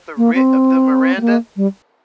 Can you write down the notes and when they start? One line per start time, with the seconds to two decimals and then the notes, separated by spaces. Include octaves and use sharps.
0.17 A#3
0.34 C4
1.17 A3
1.21 A#3
1.57 G3